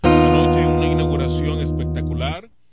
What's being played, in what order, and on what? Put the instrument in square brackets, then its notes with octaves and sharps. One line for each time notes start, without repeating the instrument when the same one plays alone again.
[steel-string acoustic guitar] D#2 B3 D#4 F4